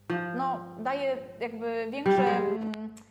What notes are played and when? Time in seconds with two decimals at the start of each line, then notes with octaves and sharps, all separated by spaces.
0.10 F3
2.06 G3
2.18 G3
2.27 G#3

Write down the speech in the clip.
no, daje jakby większe, mm,